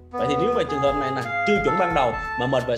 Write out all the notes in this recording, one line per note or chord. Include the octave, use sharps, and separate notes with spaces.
B3
G#4
F5
A4
A5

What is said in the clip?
vậy thì nếu mà trường hợp này nè chưa chuẩn ban đầu mà mệt về